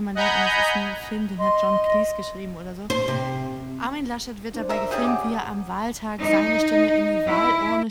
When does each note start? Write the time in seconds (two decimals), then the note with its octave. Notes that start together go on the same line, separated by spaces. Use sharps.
0.15 D#5 F#5 G#5 A#5 B5 G6
1.38 D#5 C6
2.90 C5
3.08 C3
4.54 D4 C5
4.69 A#4 E5
4.91 C#3 G3 G#4
5.04 F#5 D6
6.20 D#4
7.26 E4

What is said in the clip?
man denken, das ist ein Film, den hat John Cleese geschrieben oder so. Armin Laschet wird dabei gefilmt, wie er am Wahltag seine Stimme in die Wahlurne